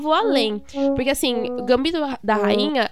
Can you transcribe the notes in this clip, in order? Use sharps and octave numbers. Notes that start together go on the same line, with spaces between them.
C#4
C#4
B3
G#3